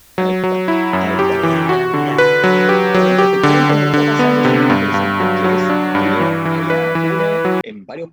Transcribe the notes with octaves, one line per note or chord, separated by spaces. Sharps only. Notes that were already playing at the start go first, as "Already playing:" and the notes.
F#3
F#3
E4
F#2
G4
E3
F#4
D3
B4
F#3
G4
F#3
G4
D3
D3
D3
B3
C3
G2
G2
F#3
F#3
D4
G2
E3
E3
B4
E3
B4
F#3